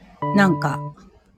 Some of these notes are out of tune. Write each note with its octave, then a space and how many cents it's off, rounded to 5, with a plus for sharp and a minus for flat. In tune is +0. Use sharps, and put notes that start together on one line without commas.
D3 +0 D5 +5 B5 +0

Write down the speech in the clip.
なんか、